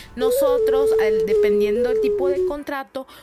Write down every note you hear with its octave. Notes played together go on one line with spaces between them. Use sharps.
A4
B4
C#5
B4
A4
A4
G#4
B4
A4
G#4
F#4
F#4